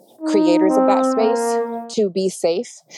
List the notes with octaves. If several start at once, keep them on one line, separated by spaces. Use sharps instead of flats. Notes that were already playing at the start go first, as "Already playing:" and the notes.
D#4
C4
A#3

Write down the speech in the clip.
creators of that space to be safe